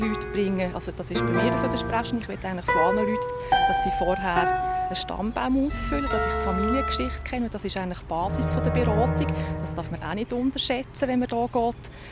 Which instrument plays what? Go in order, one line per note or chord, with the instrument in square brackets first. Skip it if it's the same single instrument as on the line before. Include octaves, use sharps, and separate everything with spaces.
[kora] F#4 G#4
A#2 A#3 C5
F3 E4 G4
[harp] B4
G5
F#4
[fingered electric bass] F#1 C#2 A#3 [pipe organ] E5 E6
[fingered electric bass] C#2 [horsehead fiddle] A3 A4 [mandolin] F5 A#5
[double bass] E2 D#3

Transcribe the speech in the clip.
Leute bringen, also das ist bei mir so der Sprechen, ich will eigentlich von allen Leuten, dass sie vorher einen Stammbaum ausfüllen, dass ich die Familiengeschichte kenne. das ist eigentlich die Basis der Beratung. Das darf man auch nicht unterschätzen, wenn man hier geht,